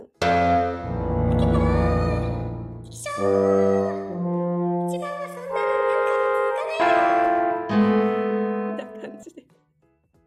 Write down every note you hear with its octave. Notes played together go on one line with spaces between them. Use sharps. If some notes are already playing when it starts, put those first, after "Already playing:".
F2
A#1 F2 A2 D#3 E3
G2
F3
G#4 A#4 C5
E4 F4 A4 F5 G5 A5
G#3 A3 B3